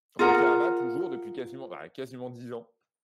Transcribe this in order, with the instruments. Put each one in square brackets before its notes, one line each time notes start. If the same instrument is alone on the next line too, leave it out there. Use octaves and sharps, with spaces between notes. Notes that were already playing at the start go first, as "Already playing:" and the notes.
[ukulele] F4 G#4 A#4 F#5